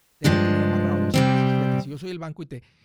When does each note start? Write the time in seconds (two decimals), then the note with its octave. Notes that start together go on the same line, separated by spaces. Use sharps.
0.24 G2 F3 G#3 D4
1.14 C3 G3 C4